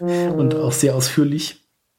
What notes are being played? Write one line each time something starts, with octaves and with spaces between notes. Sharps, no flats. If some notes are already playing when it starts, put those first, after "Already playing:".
Already playing: F3
D#3